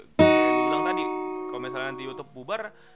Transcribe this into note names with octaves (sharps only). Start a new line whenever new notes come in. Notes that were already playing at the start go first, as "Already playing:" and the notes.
D#4 F#4